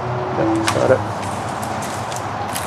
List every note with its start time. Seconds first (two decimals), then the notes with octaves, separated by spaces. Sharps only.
0.01 B2
0.34 A2
0.65 G#2